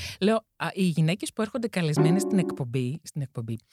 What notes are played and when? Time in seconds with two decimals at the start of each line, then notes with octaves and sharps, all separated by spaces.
1.96 G3 C#4 D4 F4 F#4